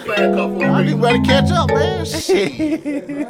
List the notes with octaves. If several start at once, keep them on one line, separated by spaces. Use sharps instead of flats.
G3 F4 G#4 B4 E5 F5
D3 G3 C4 C#5
F2 G#3 C4
F#2 D#3 G#3 C#5 F#5
A4 A#4 C#5 D5 G#5 A5